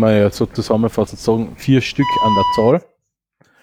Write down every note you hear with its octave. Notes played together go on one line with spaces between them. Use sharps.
B5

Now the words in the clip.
wir ja so zusammenfassend sagen, vier Stück an der Zahl.